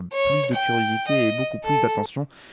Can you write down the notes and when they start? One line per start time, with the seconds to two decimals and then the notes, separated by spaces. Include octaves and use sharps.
0.12 C#5
0.53 G5
1.08 D#5
1.64 A4